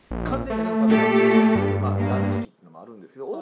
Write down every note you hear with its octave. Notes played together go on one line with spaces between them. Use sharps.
A#1
A3
A#2 G4 A4
G2
A2 A#3